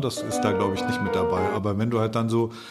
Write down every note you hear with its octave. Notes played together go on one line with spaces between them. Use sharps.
D4 D5
B3 B4
A#3 A#4
D4 D5
B3 B4
A#3 A#4
G#3 G#4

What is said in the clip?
Das ist da, glaube ich, nicht mit dabei. Aber wenn du halt dann so